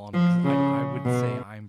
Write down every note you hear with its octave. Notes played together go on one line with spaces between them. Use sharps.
F3
C#3
B2